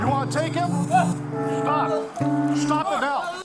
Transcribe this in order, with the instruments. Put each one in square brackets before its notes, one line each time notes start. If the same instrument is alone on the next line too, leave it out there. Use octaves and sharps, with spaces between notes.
[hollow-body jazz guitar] B2 D3
[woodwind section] A3 C#4 A4
[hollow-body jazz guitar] C#3 [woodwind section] D4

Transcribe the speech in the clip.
You want to take him? Stop. Stop it now.